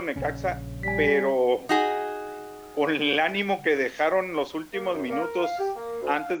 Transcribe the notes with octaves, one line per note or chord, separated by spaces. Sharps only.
A#1 C#3 C#4
G3 G#5 B6
D#4 F#4 G#4
A#3
F#2
A#3
A#4
F5
G4
A#3
D2
F5